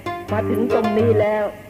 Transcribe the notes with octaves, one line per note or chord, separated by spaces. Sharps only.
F4
G2
G#3 A#3 E4
F4
G#2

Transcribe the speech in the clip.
มาถึงตรงนี้แล้ว